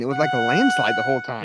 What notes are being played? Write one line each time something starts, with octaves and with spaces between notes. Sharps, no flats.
F#5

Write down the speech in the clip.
It was like a landslide the whole time.